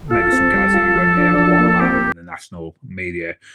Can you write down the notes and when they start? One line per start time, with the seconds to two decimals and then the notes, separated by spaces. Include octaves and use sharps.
0.11 F4 A4
0.32 C4
0.54 G3
0.74 F4
0.96 F3
1.17 D4
1.39 F3
1.59 A#3
1.81 C4 G4